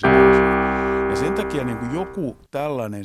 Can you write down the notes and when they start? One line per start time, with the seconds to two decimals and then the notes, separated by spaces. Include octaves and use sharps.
0.03 C2 G4 G6